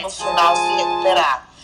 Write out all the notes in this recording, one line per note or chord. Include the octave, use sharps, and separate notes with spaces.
F3 G#3 C5 G#5 A5